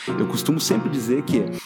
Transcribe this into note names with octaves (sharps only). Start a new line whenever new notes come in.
C3 D#3 F#3 A#3 F4
C3 D#3 A#3 F4
A#2 F3 G#3 C#4